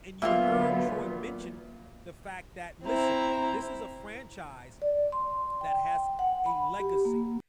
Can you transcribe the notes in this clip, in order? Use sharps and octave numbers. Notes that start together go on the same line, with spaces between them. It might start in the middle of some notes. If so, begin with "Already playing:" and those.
A#2 D3 F#3 B3 F4 F#4 E5
C4 E4 A#5
D5
C6
G5
F#5
B5
G4
A#3